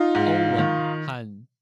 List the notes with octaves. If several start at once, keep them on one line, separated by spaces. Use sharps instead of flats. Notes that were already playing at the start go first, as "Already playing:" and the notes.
Already playing: D#4 F4
G#2
D#3